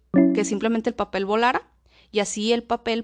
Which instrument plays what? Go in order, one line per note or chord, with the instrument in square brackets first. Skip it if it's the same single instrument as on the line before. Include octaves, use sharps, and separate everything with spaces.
[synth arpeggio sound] F#3 C#4 E4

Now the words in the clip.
que simplemente el papel volara y así el papel